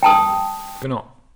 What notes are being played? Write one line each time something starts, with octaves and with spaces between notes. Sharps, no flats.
G5 A5 D#6